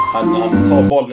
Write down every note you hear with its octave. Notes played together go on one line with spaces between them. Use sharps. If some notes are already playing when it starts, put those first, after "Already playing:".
Already playing: C6
F3
G2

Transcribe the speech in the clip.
Han, han tar bollen